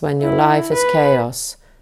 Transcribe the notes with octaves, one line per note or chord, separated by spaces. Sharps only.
E4
B4